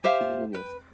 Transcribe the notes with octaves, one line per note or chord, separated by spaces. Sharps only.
G4 C5 E5 F5
B4